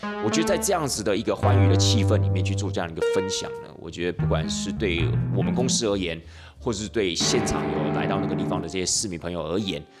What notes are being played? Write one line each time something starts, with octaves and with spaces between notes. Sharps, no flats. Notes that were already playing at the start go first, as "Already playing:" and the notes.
G#3
A3
G2
A#4
D#2 D#3
G#3
D2
A#1 G#2
B2 E3 F3
F3 G#3 A#3
D3 D#3 G#3 A3 F#4 G4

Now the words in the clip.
我觉得在这样子的一个欢愉的气氛里面去做这样一个分享呢，我觉得不管是对我们公司而言，或是对现场有来到那个地方的这些市民朋友而言，